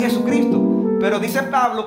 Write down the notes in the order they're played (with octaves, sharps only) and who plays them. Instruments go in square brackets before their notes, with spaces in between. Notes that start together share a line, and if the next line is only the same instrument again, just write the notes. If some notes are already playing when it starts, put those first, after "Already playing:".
Already playing: [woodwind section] G#3 [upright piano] A#3
[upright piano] B3
[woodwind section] C#4
[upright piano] A#3
[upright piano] G3 [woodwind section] E4
[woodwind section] A4
F3
A#3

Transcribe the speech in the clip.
Jesucristo. Pero dice Pablo